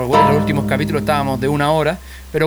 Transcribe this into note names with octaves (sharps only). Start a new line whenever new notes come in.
G#2 G3 A4 F5 A#5 B5